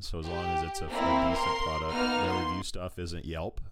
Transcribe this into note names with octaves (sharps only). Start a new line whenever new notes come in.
G4
A#3 C4 E4
A#4 C6
A#3 B3 D#4 F6
C6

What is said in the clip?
So as long as it's a, a decent product, their review stuff isn't Yelp.